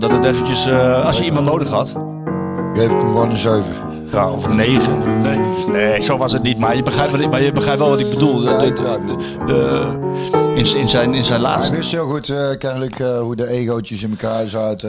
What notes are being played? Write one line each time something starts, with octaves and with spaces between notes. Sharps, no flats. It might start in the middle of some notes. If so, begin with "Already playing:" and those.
G#4
E2 F#4
B2
E2
F#2
C#3
G#1
D#3
F#1
F#1
F#3 G#4
G#1
G#1
D#2
C#3
D#2
A2 F#4
A2
F#3
G#3
A1
A2
D#2 G#4
F#3
D#3
G#3
G#3
C#3
C#2 A4
C#2
C#2
D#2
C#3
F#3
D#3 A4
G#3
E1
B1
B1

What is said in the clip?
Dat het eventjes, eh, als je iemand nodig had. Geef ik hem gewoon een 7. Ja, of een negen. Of een 9. Nee, zo was het niet. Maar je begrijpt, wat ik, maar je begrijpt wel wat ik bedoel. Ja, ik begrijp de- goed. de- in, in, zijn, in zijn Hij laatste... wist heel goed eh, kennelijk eh, hoe de egootjes in elkaar zaten.